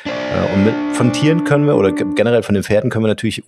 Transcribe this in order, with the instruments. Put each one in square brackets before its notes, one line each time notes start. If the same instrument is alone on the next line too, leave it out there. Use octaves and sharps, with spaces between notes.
[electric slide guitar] D4 C5 D5